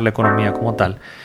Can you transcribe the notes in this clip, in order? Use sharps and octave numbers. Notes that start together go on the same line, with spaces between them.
A3 C4 D4 D#4 F#4 A4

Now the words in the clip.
la economía como tal.